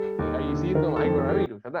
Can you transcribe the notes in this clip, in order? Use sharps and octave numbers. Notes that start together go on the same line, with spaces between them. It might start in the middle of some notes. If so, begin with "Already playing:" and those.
Already playing: G3 A4
D#2
D3
D#3 A#4
A4
F2
A4
G4